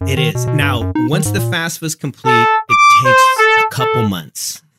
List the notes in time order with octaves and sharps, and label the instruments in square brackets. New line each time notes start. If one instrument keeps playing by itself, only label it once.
[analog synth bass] F#2
D#3
B2
B2
G2
F#2
D#4
D#3
G#2
A#2
[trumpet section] A4
D6
C5
A4
A4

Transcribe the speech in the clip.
It is. Now, once the FAFSA is complete, it takes a couple months,